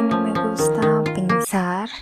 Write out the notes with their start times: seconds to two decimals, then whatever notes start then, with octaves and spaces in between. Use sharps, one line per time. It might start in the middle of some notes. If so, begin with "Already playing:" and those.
Already playing: A#3 C#4
0.11 F3
0.35 F3
0.58 D#3 A#4
0.82 D#3
1.06 F4
1.29 A#3